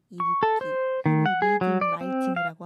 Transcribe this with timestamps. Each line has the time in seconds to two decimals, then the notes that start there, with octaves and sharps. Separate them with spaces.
0.20 C#6
0.43 A4
0.61 C5
1.06 D#3
1.26 F#5
1.42 G#4
1.61 F#3
1.81 D5
2.01 C4
2.36 F5